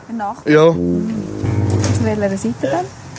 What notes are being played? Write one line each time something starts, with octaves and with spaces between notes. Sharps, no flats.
F2
G#1
G2 A#2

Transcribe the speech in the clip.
Den Nachbar? Ja. Hm. Zu welcher Seite dann?